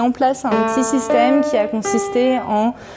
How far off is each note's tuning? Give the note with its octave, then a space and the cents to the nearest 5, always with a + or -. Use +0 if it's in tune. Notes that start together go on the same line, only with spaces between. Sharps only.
A3 +30
D4 +40
G4 +30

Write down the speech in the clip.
en place un petit système qui a consisté en